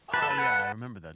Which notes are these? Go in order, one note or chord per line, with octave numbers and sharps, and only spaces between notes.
B4 A5
A4
B4
F#5